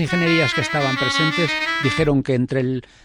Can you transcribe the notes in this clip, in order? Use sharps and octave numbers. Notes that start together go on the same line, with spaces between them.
F#4
F4
E4
D#4
E4
D4
C#4
C#4
D4
D#4
D#4
E4
D4